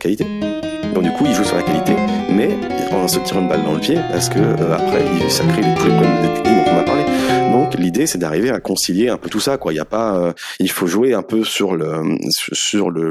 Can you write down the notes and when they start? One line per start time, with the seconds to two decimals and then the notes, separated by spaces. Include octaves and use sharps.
0.21 G#3
0.42 D#4
0.63 D#4
0.83 G#3
1.04 B3
1.25 D4
1.45 F4 A#4
1.60 C5
1.67 F#3
1.73 C#5
1.87 G#3 C#5
1.97 C5
2.08 B3 A#4
2.19 G4
2.29 G#3
2.49 B3
2.62 F4
2.70 C#4 F#4
2.91 F#3
3.12 F#3 C5
3.33 F#3
3.53 G#3 B4
3.74 D#4
3.95 B2 F4
4.17 B2
4.37 D#3
4.57 G3
4.78 G3 F#4
4.92 G#4
5.00 G3
5.07 G4
5.20 C3 A#4
5.35 A#4
5.41 E3
5.48 F4
5.62 E3 F#4
5.76 G4
5.82 A3
5.90 F#4
6.03 D4 F4
6.24 D4
6.45 F4 F#4
6.66 D4
6.87 C4 F4
7.07 C4
7.19 G4
7.29 C3 F#4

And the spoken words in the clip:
qualité. Donc du coup, il joue sur la qualité, mais en se tirant une balle dans le pied parce que euh, après, il, ça crée tous les problèmes de techniques dont on a parlé. Donc l'idée, c'est d'arriver à concilier un peu tout ça. Quoi, il y a pas, euh, il faut jouer un peu sur le sur le,